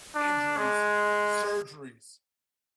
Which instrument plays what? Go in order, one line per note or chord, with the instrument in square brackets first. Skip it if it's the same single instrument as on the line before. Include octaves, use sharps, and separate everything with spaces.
[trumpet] D4
G#3